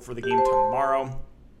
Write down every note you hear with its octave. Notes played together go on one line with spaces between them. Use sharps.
G4
A5
C5
C6
A5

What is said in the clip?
for the game tomorrow.